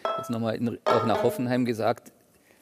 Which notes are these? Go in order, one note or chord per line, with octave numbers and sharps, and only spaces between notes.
E5
A4 C#5 D#5
G#3 A3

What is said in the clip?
jetzt nochmal auch nach Hoffenheim gesagt,